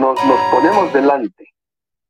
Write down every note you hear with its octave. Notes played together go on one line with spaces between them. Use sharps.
G2 A#2 C#5 D#5 F#5 A#5 B5
F3 B3 C4